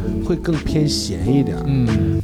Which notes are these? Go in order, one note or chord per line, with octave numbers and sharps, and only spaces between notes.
F#3 A3 E4 A4
A2 G#3 C#4 E4
E3 B3 F#4 A4
E2 D3 A3 E4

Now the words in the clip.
会更偏咸一点。嗯。